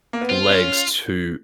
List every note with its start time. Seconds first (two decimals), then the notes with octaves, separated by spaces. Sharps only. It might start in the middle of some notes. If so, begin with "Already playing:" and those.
0.13 A#3
0.21 B3
0.30 C4 F4
0.50 C#4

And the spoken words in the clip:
legs to